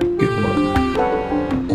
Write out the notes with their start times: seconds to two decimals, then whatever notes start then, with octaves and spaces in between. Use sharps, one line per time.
0.19 G4
0.97 G3 C#4 A4 B4 F#5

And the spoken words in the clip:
けるから。